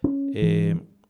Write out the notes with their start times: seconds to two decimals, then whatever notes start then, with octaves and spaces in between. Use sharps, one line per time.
0.04 C#4
0.42 E3